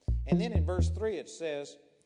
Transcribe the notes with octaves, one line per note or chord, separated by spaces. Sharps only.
A#1
F3
E2
E2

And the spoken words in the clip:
And then in verse 3 it says,